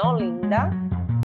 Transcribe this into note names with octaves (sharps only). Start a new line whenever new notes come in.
E3
A#3
G#3
F#2
F#3
F2
A#2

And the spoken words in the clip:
Olinda,